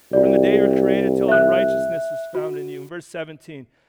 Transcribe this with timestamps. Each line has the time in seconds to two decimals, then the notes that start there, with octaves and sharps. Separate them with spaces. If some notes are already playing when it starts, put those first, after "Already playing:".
0.13 C2 F#4 D5
1.28 E5 F#6
2.35 F#4